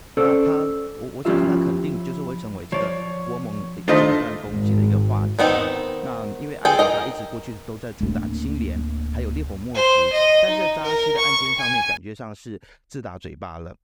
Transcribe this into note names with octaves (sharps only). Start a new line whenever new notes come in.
C#4 A4 C5 D5
F3 C#4 E4 F4 G4 E5
F3 C#5 D5
D#3 A3 D4 F4 A4 C5 D5 D#5
G#1
D#3 B3 C4 D#4
F4 G#4 A4 G5
A#4 D#5
D1 A#3
C5
D#5
D#4
A#4
C#6
G#5